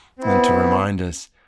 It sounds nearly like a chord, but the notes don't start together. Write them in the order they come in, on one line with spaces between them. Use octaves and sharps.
C4 E4 B3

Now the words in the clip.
and to remind us